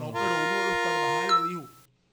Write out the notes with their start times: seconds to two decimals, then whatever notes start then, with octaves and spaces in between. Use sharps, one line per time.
0.15 F4 A#4
1.29 E6